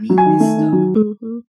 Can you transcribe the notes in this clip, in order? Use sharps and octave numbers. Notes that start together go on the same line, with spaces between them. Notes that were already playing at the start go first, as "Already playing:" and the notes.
F#3
G#5
D#3
A3
D#3
F#3